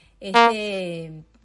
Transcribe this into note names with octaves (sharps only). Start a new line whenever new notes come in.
A#3